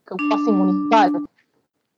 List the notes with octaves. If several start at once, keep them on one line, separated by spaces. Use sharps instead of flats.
D4